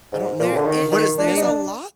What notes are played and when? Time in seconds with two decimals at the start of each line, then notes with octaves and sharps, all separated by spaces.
0.13 G#2
0.40 A#2
0.56 D3
0.65 D#3
0.92 D#3
1.18 D4
1.37 D#4
1.45 D4